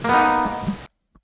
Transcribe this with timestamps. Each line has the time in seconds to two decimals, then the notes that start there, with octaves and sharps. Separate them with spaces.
0.04 A#3
0.09 B3
0.14 D#4